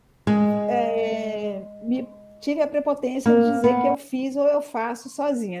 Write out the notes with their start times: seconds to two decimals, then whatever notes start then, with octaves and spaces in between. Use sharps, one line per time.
0.27 G#3
3.26 A#3
3.64 B3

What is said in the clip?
é, me tive a prepotência de dizer que eu fiz ou eu faço sozinha.